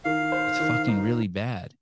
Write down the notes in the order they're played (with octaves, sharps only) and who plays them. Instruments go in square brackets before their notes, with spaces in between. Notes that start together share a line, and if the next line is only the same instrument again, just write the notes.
[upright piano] D#3 [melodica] F5
[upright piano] C5
D#3
D#4